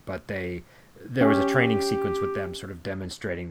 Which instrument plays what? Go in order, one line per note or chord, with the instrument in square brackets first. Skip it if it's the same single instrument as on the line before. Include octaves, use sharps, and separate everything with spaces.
[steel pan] C#4 [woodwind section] G4